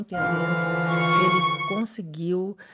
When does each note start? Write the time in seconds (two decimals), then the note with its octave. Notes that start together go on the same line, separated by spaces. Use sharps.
0.15 D3 E3 F3 F5
0.90 C#6